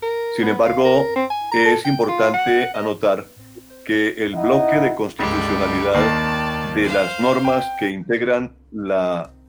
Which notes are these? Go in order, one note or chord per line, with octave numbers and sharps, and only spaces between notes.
A#4
B3
F5
A#4
C4
G#5
A#5
A4
G5
F4
F#5
D#5
D#4 E4 D#5 F#5
C#2 G2 D3 G3
D#2 D#3 D5 A5 C7
C5 F5
G5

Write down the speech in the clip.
Sin embargo, es importante anotar que el bloque de constitucionalidad de las normas que integran la